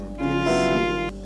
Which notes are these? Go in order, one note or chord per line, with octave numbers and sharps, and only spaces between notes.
C#3 F4
F#3 B3 E4
D#3